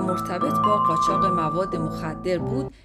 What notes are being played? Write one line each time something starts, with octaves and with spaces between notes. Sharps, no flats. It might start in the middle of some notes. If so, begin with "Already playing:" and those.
Already playing: A2 E3 B3 E4 D6
E6
A2 E3 B3 E4 D6
C6
D6
A2 E3 B3 E4 D6
A2 E3 B3 E4
C2 C3 G3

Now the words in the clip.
مرتبط با قاچاق مواد مخدر بود